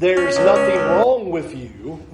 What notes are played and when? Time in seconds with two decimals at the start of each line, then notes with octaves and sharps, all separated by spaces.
0.17 C#4
0.37 C#2
0.56 C#4
0.76 C#2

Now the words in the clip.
There's nothing wrong with you.